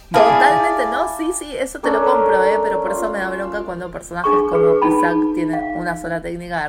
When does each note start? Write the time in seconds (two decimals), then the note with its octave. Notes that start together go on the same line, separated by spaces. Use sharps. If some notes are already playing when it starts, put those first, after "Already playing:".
0.14 E4 G#4 D5 F5 A5 F6
1.83 C#4 D4 A4 A#4
2.87 F4
4.24 D4 G#4 C#6
4.53 G#4 B4
4.82 D#4 A5 B5
5.53 F5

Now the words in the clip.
Totalmente, no, sí, sí, eso te lo compro, ¿eh? pero por eso me da bronca cuando personajes como Isaac tienen una sola técnica y